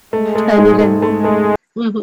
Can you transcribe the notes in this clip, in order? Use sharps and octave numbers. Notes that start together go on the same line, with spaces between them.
G#3 A3
A3
G#2
A3
G#3 A3
A3